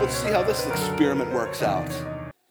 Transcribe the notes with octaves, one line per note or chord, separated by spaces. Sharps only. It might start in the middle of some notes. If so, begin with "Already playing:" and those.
Already playing: C#2 B2 C5
C#5
D#5
D5
C5
B4
F#2 D3 A#4
A4
A#4
B4
A#4
C5
C#5
E2 C3 D#3 D#5
D5
C#5
D#5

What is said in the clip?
Let's see how this experiment works out.